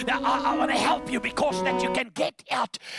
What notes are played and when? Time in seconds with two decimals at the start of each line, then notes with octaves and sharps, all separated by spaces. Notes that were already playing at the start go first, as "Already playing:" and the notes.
Already playing: B3 C4
0.09 C#4
0.30 D4
0.50 D#4
0.70 B3
1.50 F#3
1.70 B3